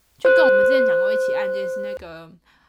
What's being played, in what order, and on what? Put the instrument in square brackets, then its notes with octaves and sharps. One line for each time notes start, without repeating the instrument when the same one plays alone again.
[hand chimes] C5 F#6